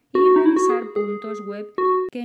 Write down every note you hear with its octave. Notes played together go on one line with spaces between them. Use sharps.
F#4
F#4
D#4
E4
F#4
G#4
G#4
F#4